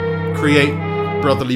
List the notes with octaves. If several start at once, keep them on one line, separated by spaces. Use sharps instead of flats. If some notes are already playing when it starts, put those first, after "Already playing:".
Already playing: G2 E3 A#4
A4
G#4